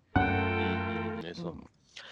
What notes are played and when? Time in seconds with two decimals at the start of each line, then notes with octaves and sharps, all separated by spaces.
0.16 F#2 A3 C#4 F4 A4 A#4 F#5 G5